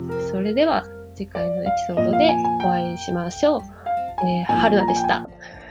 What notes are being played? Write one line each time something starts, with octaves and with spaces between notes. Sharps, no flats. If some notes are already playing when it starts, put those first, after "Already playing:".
Already playing: C3 F3
A#4
D5
F5
A#2 F3 D#5
F5
G#5
G#5
G5
F5
G#5
A#2 F3 G#5
A#5
G#5
G5
G#5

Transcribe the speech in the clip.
それでは次回のエピソードでお会いしましょう。えー、はい春菜でした。